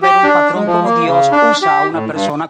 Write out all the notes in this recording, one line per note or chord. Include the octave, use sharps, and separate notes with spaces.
G4
D4
G#3
F3
A#3
C#3
D4
G4
A2
G2